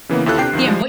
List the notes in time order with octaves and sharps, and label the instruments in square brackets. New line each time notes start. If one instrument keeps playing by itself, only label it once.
[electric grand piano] C#3 E3 A#3 B3
D#2 E4 F4 A4 F#6
C3 D4 G4 G5 C7
D2 D#3 F3
F3 G3 G#3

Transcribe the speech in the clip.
Tiempo.